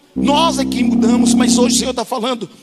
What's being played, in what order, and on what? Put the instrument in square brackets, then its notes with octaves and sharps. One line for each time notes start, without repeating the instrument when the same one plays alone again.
[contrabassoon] C2
[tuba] A#3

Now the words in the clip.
nós é que mudamos, mas hoje o Senhor está falando: